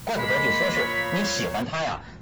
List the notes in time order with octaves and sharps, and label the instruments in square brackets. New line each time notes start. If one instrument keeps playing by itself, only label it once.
[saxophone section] G#3 A#3 [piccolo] B5
[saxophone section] A#2 F3 C#5